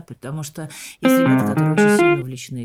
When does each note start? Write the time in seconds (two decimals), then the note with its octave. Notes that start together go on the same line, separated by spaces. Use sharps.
1.05 C4
1.26 C3
1.40 G#2
1.57 D#3
1.78 G#3
1.99 F4